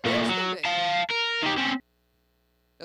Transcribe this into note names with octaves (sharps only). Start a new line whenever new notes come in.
A#2 A3
F#3
F5 A5
A#4
D#3 G4
C4 C#4